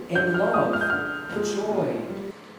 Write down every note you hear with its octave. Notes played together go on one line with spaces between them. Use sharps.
D3 G6
F6
F3 G#3 D#6
F6
G6
D3 F6
F3 G#3
A#2
G3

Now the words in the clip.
in love, joy,